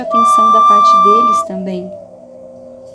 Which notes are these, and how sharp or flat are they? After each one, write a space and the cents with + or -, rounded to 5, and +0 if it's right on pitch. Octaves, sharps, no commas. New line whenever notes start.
D6 +5